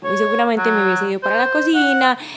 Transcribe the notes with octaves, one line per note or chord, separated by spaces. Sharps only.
C#5
F#3
C5
F#5